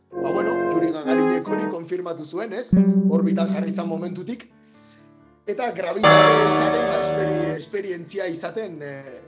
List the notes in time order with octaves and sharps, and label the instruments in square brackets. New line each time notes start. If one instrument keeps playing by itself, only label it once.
[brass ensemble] F#1 C#3 F4 C5
C4 G#4
D#3 G3 A3 B3 D#4
[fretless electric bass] F#3 G3
[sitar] D#2 F#3 D5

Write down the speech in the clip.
ba bueno, Juri Gagarinek hori konfirmatu zuen ez, orbitan jarri zan momentutik, eta gravitate ezaren ba, esperi, esperientzia izaten e,